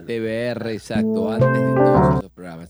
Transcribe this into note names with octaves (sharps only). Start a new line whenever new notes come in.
A3
C3 C5
D4 G4
D2 F#3